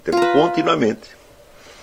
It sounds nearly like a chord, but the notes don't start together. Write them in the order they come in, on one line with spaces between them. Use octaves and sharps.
F4 A#5 B4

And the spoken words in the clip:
Temos continuamente